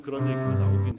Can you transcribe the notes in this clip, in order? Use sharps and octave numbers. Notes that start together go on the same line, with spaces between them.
C3
G2